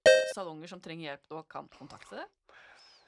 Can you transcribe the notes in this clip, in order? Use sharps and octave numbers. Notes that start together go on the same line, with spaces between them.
C5 D#5